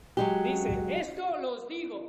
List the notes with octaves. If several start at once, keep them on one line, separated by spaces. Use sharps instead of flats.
F#3 G#3 G4